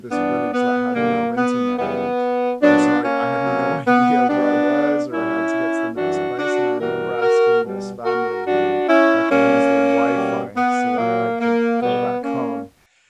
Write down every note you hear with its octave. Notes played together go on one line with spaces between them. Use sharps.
G2 E3 G3 B3 D4
B3
F#2 D3 G3 A#3
B3
F#2 C#3 E3 G3 B3
A#2 F#3 B3 D4
A#3 C#4
B2 F#3
B3
B2 G3 B3 D4
A#2 G3 C#4 E4
F#2 E3 G3 D4 F#4
D4 F#4
G2 E3 G3 F#4 A#4
F#4 A#4
B2 G3
F#4 A#4
F#2 E3 G3 D4 F#4
C#4 E4
A#2 G3 A#3 C#4
B2 G3
B3
A#2 F#3 A#3
A#3
B2 G3 B3
A#3 C#4